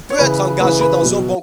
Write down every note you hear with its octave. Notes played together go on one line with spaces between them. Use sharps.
C#5
C#3 E3 B4
C#3 E3 B4
B4
B2 F#3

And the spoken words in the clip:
peux être engagé dans un bon